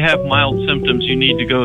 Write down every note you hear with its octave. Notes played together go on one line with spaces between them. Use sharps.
F#3 C#5
A2 C#5
F#3 G4
F#3
G4
E3 F#4
E3 G4
E4 B4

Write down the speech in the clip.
have mild symptoms, you need to go